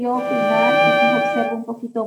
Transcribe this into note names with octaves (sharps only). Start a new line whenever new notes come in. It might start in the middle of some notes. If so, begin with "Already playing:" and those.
D5 G5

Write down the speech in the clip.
yo opinar, quizás observo un poquito